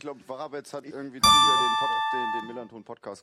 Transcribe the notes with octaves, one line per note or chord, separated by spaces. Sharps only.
A5 D6